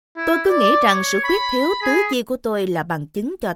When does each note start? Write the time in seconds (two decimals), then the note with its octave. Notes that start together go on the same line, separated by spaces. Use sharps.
0.17 E4
0.47 D5
0.89 C#5
1.24 B5
1.82 G#4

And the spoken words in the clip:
Tôi cứ nghĩ rằng sự khuyết thiếu tứ chi của tôi là bằng chứng cho